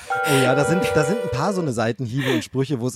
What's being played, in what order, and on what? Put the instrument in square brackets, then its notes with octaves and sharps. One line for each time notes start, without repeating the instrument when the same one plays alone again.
[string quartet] A#4 B4 D5 [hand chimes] G5 F6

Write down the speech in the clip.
Oh ja, da sind, da sind ein paar so eine Seitenhiebe und Sprüche, wo es